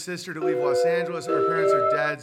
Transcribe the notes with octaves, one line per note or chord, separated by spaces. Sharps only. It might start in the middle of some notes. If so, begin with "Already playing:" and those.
F#4 B4 F5
E4 G4 A#4 D#5 E6
G4 D5